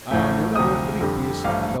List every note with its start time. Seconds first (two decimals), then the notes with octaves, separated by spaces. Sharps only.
0.11 A1 A2 F3 A3
0.55 D2 C3 F3 A3 D#6
1.00 F2 D3 G3
1.44 A1 G2 F3 A3 F5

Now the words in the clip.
a Leonardo Enríquez en la